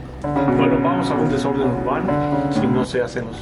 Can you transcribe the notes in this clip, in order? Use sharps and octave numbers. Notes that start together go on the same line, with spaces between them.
D3
C#3
B2
C#3
B2
C#3
D3
C#3
A2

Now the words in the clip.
Bueno, vamos a un desorden urbano si no se hacen